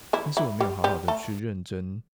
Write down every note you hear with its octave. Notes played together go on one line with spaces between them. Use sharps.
E3 E4
E3 E4
G3 G4
G3 G4
A3 A4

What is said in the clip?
但是我没有好好的去认真